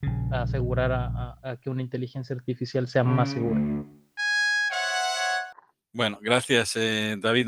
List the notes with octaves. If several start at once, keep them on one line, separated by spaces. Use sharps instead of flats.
A#1 C#3
C#3
D2
G#5
C5 C#5 E5 F#5
C#5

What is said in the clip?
asegurar a, que una inteligencia artificial sea más segura. Bueno, gracias, eh, David.